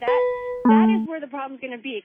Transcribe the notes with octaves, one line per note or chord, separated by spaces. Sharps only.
B4
B3
A3